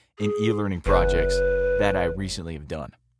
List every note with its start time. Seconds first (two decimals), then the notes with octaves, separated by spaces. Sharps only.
0.19 G#4
0.86 F#1 B4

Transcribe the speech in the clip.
in e learning projects that I recently have done.